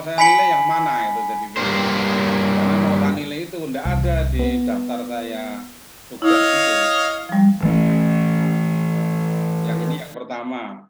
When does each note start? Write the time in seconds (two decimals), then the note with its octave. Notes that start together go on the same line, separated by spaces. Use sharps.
0.18 G#5 B5 B6 C#7 F#7
1.57 G2 B2 A#3 C5
3.86 C2
4.39 B3
6.22 E4 C#5 D#5 F5
7.29 F3 G3
7.63 E3 A3